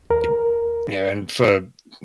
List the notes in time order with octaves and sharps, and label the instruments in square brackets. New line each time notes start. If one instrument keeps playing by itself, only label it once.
[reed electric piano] D#2 A#4